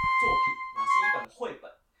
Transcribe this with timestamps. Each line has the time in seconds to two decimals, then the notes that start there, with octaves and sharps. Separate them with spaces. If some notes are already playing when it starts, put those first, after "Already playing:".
Already playing: C6
0.77 C#6
0.90 C6
1.02 G#5